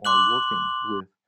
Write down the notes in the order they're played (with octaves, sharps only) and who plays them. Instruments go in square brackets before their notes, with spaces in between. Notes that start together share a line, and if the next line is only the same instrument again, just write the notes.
[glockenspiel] C6 D6 F#6 F#7